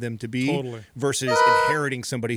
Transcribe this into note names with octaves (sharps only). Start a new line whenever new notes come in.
A#4 B4 D#5 B5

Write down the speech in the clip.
them to be Totally. versus inheriting somebody